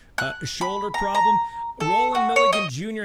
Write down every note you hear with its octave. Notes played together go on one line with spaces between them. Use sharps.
F#6
B5
A#5
A#5
A4
F#4
C#5
D#5